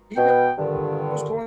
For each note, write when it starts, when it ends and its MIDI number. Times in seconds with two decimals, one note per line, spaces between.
0.17 0.50 47
0.17 0.50 79
0.58 1.38 43
0.58 1.38 46
0.58 1.38 50
0.58 1.38 51